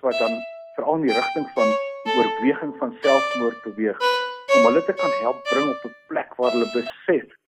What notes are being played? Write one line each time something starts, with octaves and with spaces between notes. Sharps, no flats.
E5
G5
C#5
A4
D5
B4
C#5
C#5
D5
E5